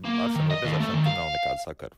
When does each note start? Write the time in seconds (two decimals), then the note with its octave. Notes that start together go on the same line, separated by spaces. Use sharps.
0.05 A#3
0.36 D#3
0.51 D#5
0.65 D#2
0.80 A3
0.94 D#3
1.06 F5